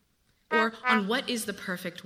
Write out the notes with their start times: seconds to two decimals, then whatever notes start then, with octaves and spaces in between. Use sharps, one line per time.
0.52 D#4
0.86 B3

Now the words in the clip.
or on what is the perfect